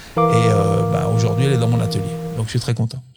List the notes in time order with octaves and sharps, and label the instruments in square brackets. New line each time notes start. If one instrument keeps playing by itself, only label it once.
[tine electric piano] E3 A#4 F5 D6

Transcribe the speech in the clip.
Et euh, bah, aujourd'hui, elle est dans mon atelier. Donc, je suis très content.